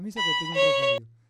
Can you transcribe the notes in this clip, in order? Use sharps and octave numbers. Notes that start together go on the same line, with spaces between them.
B5
C#5